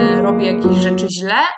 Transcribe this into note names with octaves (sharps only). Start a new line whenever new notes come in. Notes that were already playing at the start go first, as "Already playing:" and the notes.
Already playing: G#3 A#3 B3
F#3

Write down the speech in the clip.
robię jakieś rzeczy źle